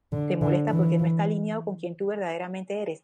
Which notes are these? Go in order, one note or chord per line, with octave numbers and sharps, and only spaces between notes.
D3
D3
E3